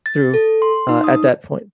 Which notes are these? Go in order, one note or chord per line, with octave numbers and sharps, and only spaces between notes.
A6
A4
C6
D#4
D#6